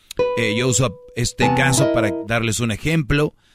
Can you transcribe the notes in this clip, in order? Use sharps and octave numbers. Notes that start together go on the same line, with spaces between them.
B4
E2 C3 B3 G#5 A5
E4 A#4 D#5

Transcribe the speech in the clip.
Eh, yo uso este caso para darles un ejemplo